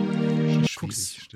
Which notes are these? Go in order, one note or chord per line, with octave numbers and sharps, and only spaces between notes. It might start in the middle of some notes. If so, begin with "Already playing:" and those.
Already playing: D#3 G3 A#3 A#4